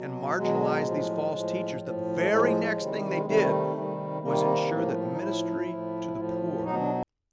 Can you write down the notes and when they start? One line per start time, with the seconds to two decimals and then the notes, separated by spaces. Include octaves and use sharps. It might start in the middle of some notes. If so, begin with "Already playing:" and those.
Already playing: B2 F#3
0.36 B2 F#3 G#3
0.84 A2 F3
1.32 A2 F3
1.80 A2 F3
2.19 A3
2.29 A2 F3 G#3
2.78 C3 D#3 G3
3.15 G#3
3.25 C3 D#3 G3 A3
3.74 C3 D#3 G3
4.22 C3 D#3 G3 A#3
4.70 A2 F3
5.13 D#4
5.18 A2 F3 E4
5.68 A2 F3
6.16 A2 F3
6.63 B2 F#3 D#4
6.80 D4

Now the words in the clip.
and marginalize these false teachers, the very next thing they did was ensure that ministry to the poor